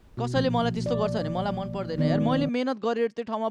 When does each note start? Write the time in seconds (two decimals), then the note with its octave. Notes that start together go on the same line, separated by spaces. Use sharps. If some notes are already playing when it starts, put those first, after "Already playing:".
0.17 B2
0.35 A#1
0.86 D5
1.98 D#3 B3 D5